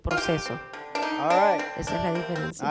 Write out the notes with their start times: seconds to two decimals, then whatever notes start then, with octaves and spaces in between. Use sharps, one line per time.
0.11 F4
0.17 D3 G4
0.46 C4
0.73 D3
0.95 D4
1.02 D3 D#4
1.30 C4 D4
1.58 D3 C4
1.87 C3 D4
2.15 A#3 C4
2.36 C4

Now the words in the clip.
proceso. All right. Esa es la diferencia.